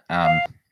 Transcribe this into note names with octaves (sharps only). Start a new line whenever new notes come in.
F5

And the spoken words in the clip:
Um,